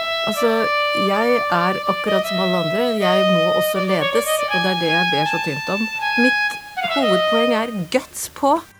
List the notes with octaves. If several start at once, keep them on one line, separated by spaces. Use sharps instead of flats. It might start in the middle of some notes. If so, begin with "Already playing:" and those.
Already playing: E5
D5
D5
D5
D#5
E5
D#5
D5
D5
C#5
D5
D#5
D5
G#5
A5
G#5
F#5
F5
E5
D#5